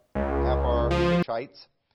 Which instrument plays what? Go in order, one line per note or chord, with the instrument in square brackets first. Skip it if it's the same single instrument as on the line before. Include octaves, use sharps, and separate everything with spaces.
[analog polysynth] C#2
F3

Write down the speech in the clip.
Apharsachites,